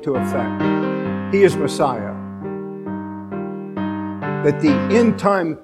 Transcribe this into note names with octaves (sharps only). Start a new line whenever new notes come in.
G2 F4
F4
D#4
D#3 G3 D#4
C4
G2
D#3 G3
G2
D#3 G3
G2 D#4
D#3 G3 F4
G2 D#4
D3 G3 D4
G2 C4
C4